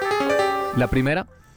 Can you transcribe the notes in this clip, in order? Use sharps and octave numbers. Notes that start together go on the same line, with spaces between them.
G4
G#4
C#4
D5
G4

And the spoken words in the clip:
La primera